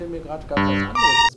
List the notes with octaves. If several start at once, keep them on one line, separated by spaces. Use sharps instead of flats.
G2
A#5 D6